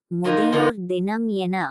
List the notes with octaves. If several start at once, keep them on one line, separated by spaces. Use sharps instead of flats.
D3 F3 A#3 D#4
D3 F3 A#3 D#4